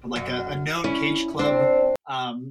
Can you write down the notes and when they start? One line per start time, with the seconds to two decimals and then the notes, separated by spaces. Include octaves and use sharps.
0.16 F#2
0.84 C#4 E4
1.39 C4 D4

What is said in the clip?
but like a, a known Cage Club Um,